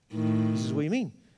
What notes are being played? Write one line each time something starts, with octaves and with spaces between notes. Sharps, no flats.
A2 D#3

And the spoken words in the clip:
He says, what do you mean?